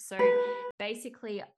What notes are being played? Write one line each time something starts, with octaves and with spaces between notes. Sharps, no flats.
B4